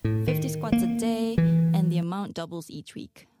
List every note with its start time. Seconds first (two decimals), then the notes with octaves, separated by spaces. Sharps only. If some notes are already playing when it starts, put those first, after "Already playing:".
0.04 A2
0.27 D#3
0.72 A#3
1.38 E3